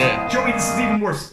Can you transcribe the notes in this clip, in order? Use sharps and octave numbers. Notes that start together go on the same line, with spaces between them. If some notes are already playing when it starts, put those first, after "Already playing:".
Already playing: A2 F3 G#3 B3 D#5 F5
F#2 D#3 G3 B3